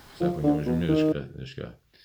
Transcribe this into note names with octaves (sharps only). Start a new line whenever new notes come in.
F3
D3
B2
D#3